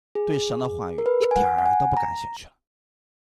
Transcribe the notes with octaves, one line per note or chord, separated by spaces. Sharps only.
G#4
A#4
B4
G#5
F#5
F#5
G#5
A#5